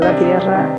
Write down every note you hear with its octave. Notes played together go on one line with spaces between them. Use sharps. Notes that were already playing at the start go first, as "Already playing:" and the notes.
D#4
C3 D4
C3
C3
D#3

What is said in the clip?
la tierra